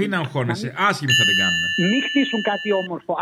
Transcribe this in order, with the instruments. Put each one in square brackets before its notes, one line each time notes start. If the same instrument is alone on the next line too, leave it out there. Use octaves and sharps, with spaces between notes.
[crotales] A6 F7 F#7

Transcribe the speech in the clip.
Μην αγχώνεσαι, άσχημοι θα την κάνουν. Μην χτίσουν κάτι όμορφο.